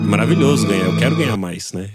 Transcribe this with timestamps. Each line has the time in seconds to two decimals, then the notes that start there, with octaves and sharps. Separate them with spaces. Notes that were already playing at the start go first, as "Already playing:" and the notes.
Already playing: G#2 E3 A3 D#6
0.22 D6
0.55 C#6
0.88 D6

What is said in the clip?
É maravilhoso maravilhoso ganhar, eu quero ganhar mais, né?